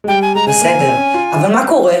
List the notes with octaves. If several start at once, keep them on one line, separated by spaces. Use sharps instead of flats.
G#3
G3 G5
G#5
G#3 A#5
G#5
A#3
C4
C#4
F4